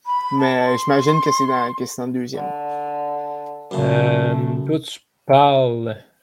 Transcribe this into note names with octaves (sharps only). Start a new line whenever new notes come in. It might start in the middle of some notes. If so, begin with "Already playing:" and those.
B5
A5
C6
D3
F#2 C#3 A3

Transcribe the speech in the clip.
Mais j'imagine que c'est dans, dans le deuxième. Euh, toi, tu parles